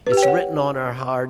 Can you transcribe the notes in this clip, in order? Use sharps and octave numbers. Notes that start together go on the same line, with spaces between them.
B4
G4
G5
C#5
F#5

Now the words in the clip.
It's written on our heart.